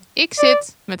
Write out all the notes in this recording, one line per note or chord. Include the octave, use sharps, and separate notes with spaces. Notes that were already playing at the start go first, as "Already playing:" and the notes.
D5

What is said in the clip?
Ik zit met